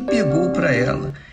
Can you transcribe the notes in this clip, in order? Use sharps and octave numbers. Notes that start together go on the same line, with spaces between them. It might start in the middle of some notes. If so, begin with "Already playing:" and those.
Already playing: C4
G4 D5
C4
D4
G4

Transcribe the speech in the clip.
pegou para ela.